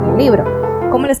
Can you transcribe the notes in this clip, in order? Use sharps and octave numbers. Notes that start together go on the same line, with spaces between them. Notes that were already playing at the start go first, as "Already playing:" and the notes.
Already playing: F2 C3 G#3
A4
A4
B4
A4
F4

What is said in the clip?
en el libro. Como les